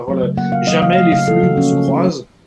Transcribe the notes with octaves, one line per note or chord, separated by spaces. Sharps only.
F#3 A3
C#3
F#3 A#3 F#5
C#3 F5
F#3 A3 D#5
C#3 F5
F5
A3
C#3 F5
F3 A3 A4
C#3 F#4
F3 A#3 C#4
C#3
A3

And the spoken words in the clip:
voilà, jamais les flux ne se croisent,